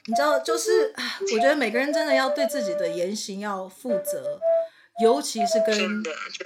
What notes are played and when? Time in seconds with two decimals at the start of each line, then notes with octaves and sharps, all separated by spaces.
0.12 F5
0.30 E5
0.47 A#4
0.65 A4
1.20 G4
1.38 F5
1.74 D5
1.87 D5
1.92 E5
2.10 E5
2.27 D5
2.38 E5
2.50 D5
3.89 D5
4.06 D5
4.24 D5
4.42 E5
4.97 F5
5.38 F5
5.50 E5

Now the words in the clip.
你知道，就是我觉得每个人真的要对自己的言行要负责。尤其是跟